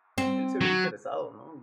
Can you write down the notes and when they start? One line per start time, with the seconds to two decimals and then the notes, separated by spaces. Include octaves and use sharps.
0.18 C4
0.61 F#3